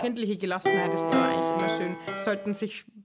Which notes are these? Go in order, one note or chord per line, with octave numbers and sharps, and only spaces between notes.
E3 G4
C4
A3
G3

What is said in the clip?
kindliche Gelassenheit ist da eigentlich immer schön. Sollten sich